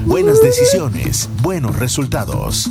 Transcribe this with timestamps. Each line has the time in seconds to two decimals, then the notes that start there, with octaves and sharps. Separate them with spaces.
0.05 E4
0.11 F#4
0.23 G#4
0.34 A4
0.44 B4
0.56 B4
0.68 C#5